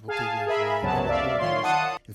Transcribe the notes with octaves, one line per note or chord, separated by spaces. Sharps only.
G#4 F5 G#5 A5
G#4 A#4 E5 B5
C#2 F#2 C3 F#3 B3 A5
D5 E5 F5
D#3 F4 C#5 C6
F#5 A5 D#6 C#7